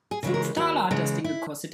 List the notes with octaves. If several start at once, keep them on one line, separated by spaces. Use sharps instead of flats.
G#4
C#3 E3 G#3
A#4
D#2 F#4
C#3 E3 G#3
E4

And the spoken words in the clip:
Fünf Taler hat das Ding gekostet.